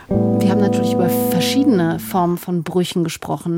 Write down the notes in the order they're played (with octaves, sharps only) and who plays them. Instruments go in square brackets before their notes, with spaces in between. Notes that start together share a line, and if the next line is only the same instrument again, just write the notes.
[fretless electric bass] A2 G3 [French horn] B3